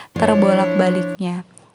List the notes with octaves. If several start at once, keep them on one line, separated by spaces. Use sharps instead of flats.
F3 D4 E4 C#5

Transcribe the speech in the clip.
terbolak-baliknya.